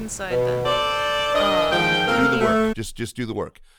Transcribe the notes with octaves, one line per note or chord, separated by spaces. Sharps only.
B2
A4 C5 D5
D4 A#4 D#5
G#2 D#3 F3 G5
A#3 C4 A4 A#4
A3